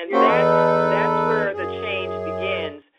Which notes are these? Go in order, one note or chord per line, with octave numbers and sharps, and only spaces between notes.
A#3 C4 C#4 F#4 G5
E2 D#4 A4 B4
F#2 G#4